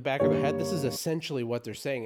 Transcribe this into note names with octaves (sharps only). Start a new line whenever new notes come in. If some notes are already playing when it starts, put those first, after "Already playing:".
G2 D#3 G3 A#3 C#5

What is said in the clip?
back of their head, this is essentially what they're saying.